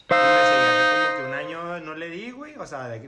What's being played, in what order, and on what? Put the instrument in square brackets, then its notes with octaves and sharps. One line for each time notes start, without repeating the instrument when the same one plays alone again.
[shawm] D#4 [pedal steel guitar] C5 F5 E6